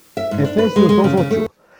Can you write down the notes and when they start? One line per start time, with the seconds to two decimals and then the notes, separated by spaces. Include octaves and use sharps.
0.17 E5
0.31 G#2
0.44 D4
0.58 B4
0.76 G#3
0.89 G#3
1.04 C#3
1.17 C#3
1.31 A3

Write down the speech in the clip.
Efesios 2:8,